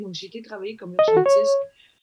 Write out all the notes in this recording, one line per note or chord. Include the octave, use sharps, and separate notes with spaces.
D#5
A4
F#4
C#5